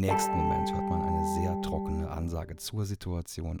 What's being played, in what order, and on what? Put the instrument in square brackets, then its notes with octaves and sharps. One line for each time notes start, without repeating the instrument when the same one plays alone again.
[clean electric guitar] G3 A4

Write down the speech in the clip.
nächsten Moment hört man eine sehr trockene Ansage zur Situation